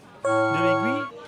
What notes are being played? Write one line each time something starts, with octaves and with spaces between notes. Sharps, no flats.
A2 C#5 C#6 F6